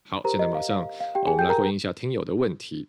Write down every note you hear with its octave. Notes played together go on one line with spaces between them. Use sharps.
G4 A#4 C5 A#5
D#5
F5
F5
F5
G4 G5
G#4 G#5
G5 G6
A#4 A#5